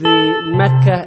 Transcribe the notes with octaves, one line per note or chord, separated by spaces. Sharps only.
A4
C3